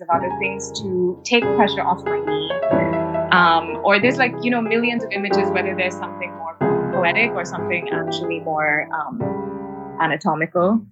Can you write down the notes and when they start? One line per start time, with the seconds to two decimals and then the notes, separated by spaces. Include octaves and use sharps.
0.11 F2 C#3 G3 G#5
0.21 A#5
0.30 G#5
0.43 A#4
1.42 F2 C#3 G3 G#4
2.06 G#4
2.27 G#4
2.50 C#5
2.62 E5
2.71 F2 E3 G3 C#5
2.93 E5
3.14 E5
3.36 G#5
3.68 A#4
4.02 C2 C3 E3 G3 G#4
4.33 G#4
4.66 G#4
4.82 A#4
4.99 C5
5.15 G4
5.30 G2 F3 G#3 G4
6.61 C#2 C3 F3 G#3 G#4
6.93 C5
7.25 G#4
7.59 G#4
7.82 G#4
7.91 G2 E3 G3 G4
8.07 G4
8.24 G#4
9.20 C#2 C#3 G3